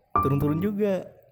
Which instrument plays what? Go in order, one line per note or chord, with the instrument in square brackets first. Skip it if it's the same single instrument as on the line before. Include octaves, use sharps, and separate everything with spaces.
[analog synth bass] G2 [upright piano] D6